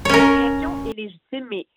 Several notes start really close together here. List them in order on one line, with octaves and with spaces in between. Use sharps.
C#5 C#4 A#4